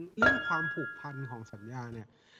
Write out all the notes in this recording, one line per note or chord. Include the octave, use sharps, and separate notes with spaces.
F6 G#6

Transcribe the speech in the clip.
เรื่องความผูกพันของสัญญาเนี่ย